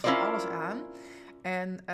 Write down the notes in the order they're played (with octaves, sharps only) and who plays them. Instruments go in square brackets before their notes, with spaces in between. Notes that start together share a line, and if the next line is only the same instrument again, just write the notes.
[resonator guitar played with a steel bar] C#4 E4 F4 A#4 C5 D5